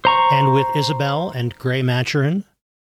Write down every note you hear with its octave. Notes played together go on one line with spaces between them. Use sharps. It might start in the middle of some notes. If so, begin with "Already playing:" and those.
C5 A#5 C#6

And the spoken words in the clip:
and with Isabel and Gray Maturin,